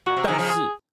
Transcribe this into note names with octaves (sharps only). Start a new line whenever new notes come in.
A#2 F#4
C3
C3 D#3 G#4
C#3 F3
G#4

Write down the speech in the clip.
但是